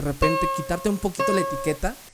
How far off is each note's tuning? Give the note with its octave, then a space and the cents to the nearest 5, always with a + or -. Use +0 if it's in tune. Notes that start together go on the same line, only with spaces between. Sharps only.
C#5 -45
C#5 -25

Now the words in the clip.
repente quitarte un poquito la etiqueta